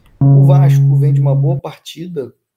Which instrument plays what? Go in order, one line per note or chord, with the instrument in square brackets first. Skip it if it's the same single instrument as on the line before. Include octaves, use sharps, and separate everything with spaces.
[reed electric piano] C#3